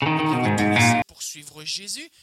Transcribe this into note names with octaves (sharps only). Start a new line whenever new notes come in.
C#3
D#3
D#3
B2
G#2
G#2
A#2